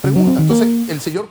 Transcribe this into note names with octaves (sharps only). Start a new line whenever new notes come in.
C#3
F#3
C4
D#3
A#3